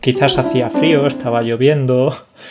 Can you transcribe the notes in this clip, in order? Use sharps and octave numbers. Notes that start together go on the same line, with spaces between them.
G4
F#4
F4
D4 E4
C4 D4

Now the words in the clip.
Quizás hacía frío, estaba lloviendo.